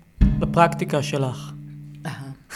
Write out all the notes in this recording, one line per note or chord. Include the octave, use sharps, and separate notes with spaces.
D3 G#3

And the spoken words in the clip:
לפרקטיקה שלך.